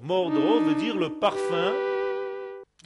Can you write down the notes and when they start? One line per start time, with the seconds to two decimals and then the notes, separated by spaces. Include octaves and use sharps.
0.25 D4 D#4
1.32 G4 B4